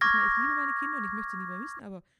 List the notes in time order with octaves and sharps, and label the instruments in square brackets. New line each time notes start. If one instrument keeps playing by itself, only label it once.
[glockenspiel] C#6 D6 F6 G#6 A#6